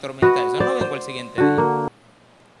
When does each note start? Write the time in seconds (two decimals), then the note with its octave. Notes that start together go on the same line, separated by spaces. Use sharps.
0.22 F#4 B4 D#5
0.60 C5 D5
0.81 C5
1.38 D3 F#4
1.58 A#3